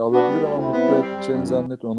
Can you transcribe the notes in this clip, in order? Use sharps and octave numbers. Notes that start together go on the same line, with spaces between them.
B3 D4 F#4
G3
D2
C3 C4 E4
B3
G3
C4
G3
F#2
E3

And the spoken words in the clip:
Alabilir ama mutlu edeceğini zannetmiyorum.